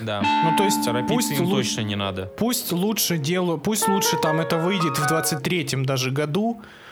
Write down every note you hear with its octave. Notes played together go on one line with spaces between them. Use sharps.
A3 D4 A5
A4
A#4
C#5
E6
D#6
F#5